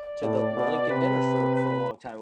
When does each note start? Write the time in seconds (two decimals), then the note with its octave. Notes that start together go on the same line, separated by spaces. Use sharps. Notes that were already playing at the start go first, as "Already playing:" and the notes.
Already playing: D5
0.23 A2
0.57 B2
0.89 C3 B4
1.56 B4